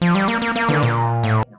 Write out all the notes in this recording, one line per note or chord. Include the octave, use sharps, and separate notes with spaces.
F3
G3
A#3
A#3
A#3
D3
A#2
A2